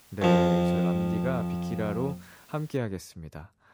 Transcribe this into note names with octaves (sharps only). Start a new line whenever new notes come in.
F2 F3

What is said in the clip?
네. 저 람디가 비키라로 함께 하겠습니다.